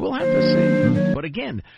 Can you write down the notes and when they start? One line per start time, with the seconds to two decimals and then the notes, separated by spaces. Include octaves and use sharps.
0.19 D#3 F#3 A#3 D4 C5
0.95 C#5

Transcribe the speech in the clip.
We'll have to see. Hmm. But again,